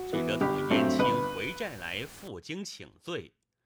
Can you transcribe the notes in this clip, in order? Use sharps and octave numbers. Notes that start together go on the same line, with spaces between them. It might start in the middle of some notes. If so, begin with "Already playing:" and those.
Already playing: F#4
E3 B3
G1 G4
G2 F#3 A3 C4
G1 B4